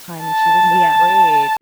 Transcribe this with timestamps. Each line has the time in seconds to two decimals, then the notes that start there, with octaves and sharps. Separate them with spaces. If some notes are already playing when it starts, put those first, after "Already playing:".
0.25 A5